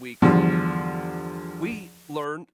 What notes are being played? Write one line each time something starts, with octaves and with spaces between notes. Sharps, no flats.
E2 G2 D3 F3